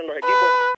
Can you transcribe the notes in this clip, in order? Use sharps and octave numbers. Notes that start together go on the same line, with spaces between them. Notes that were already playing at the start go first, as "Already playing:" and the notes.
B4